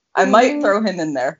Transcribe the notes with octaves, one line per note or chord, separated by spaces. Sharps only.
G4
C4
A#3
C4
D4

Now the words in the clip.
I might throw him in there.